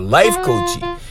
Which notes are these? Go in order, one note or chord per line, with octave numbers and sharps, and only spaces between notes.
F4
F#4
F4
F4